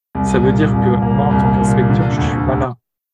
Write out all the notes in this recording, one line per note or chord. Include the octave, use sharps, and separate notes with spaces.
C2
A#2
C2
A#3
C2
A#2
D3
D2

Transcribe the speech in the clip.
Ça veut dire que moi, en tant qu'inspecteur, je suis pas là.